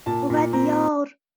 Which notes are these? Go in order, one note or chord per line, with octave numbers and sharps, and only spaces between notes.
A#2 A5
A#2
C4 A#5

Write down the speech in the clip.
بود یار